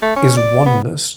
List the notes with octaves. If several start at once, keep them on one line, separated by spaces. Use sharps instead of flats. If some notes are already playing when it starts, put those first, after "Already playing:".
A3
C#4
D5
B3